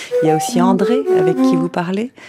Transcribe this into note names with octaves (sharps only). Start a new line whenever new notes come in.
B4
G5
B3
A4
F#4
C4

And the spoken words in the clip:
Il y a aussi André, avec qui vous parlez,